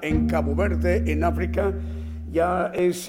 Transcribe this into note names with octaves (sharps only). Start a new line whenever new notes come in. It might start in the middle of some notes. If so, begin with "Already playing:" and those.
D#2 A#3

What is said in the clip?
en Cabo Verde, en África, ya es